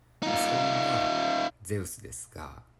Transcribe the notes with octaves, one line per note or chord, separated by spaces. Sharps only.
D#4 F4